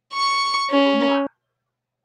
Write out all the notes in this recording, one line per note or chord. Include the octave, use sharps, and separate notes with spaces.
C#6 C#7
C#4